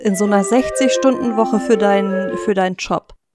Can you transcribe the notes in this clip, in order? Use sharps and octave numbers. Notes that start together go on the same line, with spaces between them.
E5
G4
D#5
C5
F4
C4
D5
A4
C#5
F4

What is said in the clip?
In so einer 60-Stunden-Woche für, dein, für deinen Job,